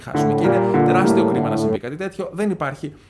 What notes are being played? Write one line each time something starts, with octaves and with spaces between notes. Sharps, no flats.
A2 D3
A#2 G3 A#3
A#2 D3
A2 G3 A#3
A2 D3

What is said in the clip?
χάσουμε. Και είναι τεράστιο κρίμα να συμβεί κάτι τέτοιο, δεν υπάρχει